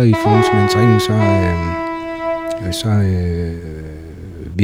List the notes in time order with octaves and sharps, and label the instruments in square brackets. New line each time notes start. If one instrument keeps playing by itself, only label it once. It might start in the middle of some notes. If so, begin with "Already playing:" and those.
[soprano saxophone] E4
G#4
F#4
E4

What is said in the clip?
i forbindelse med en træning, så... Øh, så øh, vi